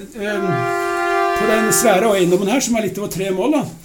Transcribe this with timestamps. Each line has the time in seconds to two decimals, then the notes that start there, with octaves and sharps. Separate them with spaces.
0.28 F4 G4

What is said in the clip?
eh, På den svære eiendommen her, som er litt over tre mål, da,